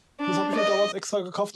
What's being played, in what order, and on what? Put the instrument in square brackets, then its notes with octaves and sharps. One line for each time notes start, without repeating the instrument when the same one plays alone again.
[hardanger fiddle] D4
D#5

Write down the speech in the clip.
das habe ich mir damals extra gekauft.